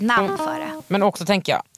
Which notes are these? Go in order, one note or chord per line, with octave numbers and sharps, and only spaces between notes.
G3
G4
D#4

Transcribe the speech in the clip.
namn för det. Men också tänker jag,